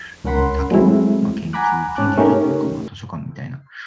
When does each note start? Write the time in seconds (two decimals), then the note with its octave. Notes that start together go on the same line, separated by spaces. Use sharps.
0.24 C#2 C#4 A#4 F#5 B5 C6
0.71 F#3 G#3 A3 C4 E4
1.53 F#5 G#5 A#5 B5 D6 F#6
1.95 G#2 C#4 A5 D6 F#6
2.17 A3 C#4 D#4 G4 A#4